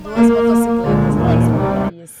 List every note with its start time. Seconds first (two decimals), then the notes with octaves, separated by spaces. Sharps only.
0.17 A#3
0.84 C2 A#2 D3 G#3
1.15 D#2 A#2 E3
1.52 C3 G3